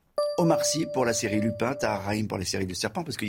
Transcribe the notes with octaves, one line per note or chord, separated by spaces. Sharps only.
D5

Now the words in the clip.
Omar Sy pour la série Lupin, Tahar Rahim pour les séries de Serpent, parce qu'il